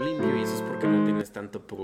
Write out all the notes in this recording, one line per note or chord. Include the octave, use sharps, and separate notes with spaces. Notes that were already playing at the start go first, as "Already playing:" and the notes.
Already playing: C5
A2 F#3 A3
D#3 G#3